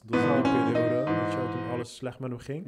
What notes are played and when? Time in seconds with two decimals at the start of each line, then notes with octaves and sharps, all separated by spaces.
0.13 G#2 E3 B3
0.45 C#4
0.75 D#4
1.07 G#2 E3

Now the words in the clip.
Dat was in Oh, die oké. periode, weet je wel, toen alles slecht met hem ging.